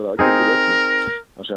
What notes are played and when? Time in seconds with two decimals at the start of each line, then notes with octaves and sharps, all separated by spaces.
0.19 C4 D#4 G#4 A#4